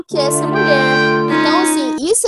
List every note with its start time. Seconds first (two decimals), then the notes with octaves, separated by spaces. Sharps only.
0.12 D3 A3 F4
0.55 G5
1.30 C#4 D#4